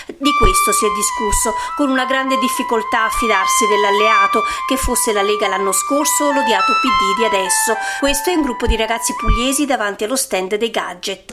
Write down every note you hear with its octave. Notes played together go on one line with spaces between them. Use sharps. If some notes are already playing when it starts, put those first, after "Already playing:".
D6
D6
C6
B5
B5
E6
C6
C6
B5
C6
D6
C6
B5
D6
D6
C6
B5
D6
C6
D6
B5
A5
E6
C6
B5
A5
G5
A5
B5
A5
B5
D6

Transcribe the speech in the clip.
di questo si è discusso, con una grande difficoltà a fidarsi dell'alleato, che fosse la Lega l'anno scorso l'odiato PD di adesso. Questo è un gruppo di ragazzi pugliesi davanti allo stand dei gadget.